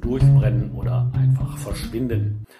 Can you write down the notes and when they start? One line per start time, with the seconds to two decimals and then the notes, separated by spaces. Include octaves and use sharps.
0.03 A3
0.20 C#3
0.42 B2
0.61 C#2
0.83 B2
1.14 C3
1.40 D3
1.70 D#3
1.83 A#3
2.11 G#2